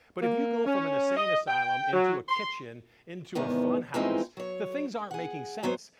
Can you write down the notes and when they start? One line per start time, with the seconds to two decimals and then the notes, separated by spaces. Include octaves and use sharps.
0.22 A#3
0.66 C#4
1.17 D#5
1.48 G5
1.93 F#3
2.29 C6
3.35 E2 G#2 C3 D#3 B3
3.94 E3 F3 G#3 A3 C4 D#4
4.37 F#3 C#5
5.11 G#4 F#5
5.63 G#2 F#3 B3 C5 C#5